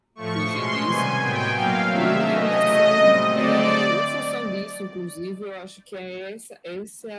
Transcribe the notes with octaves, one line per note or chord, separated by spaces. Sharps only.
A2 F3 A3 C#6
B2 G#3 C#4 C6
C3 D#3 G3 B3 G#5
A2 F#3 B3 G5
B2 F#3 A#3 C#4 F5
C3 D#3 F#3 A3 D4 E5
E3 A3 C#4 D#5
C#3 F#3 A3
A#2 G3 C4
D3 F#3 A3 C4 D5